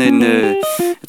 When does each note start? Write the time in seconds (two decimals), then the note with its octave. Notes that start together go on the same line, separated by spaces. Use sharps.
0.06 C#4
0.20 B3
0.43 G4
0.63 D#5
0.80 F4